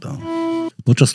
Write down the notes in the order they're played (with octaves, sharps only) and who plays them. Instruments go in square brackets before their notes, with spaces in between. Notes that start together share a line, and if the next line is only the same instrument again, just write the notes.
[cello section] B2 E4